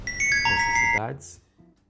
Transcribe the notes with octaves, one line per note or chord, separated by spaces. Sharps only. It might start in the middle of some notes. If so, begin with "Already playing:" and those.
B6
C#7
G#6
A#5
B6
C7